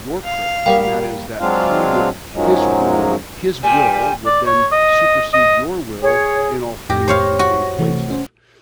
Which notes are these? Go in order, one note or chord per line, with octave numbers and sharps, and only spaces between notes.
F5
G3 A#3 A#4 F#5 G5
F#3 G#3 C4 D4 F4 F5
F#2 D#3 F3 F#3 G#3
A#2 G3 G#5
D5
C#5
D#5
D#5
G#4 C#5
F2 A2 G4 A#6
C5 C#5 F5
F#4
C3 E3 A3
C#4 C5